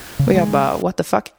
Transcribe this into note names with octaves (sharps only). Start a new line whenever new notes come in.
C#3
A#3
G#3